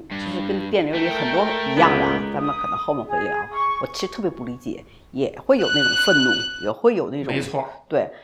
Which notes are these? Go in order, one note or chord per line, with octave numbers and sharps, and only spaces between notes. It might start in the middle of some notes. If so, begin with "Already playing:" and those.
G2
A3 A4 A#4 G5
C#2 G#3 A#3 B3
D#6
G#4
C#6
F#6